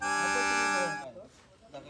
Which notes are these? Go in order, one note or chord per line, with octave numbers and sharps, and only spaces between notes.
G3 D4 G#5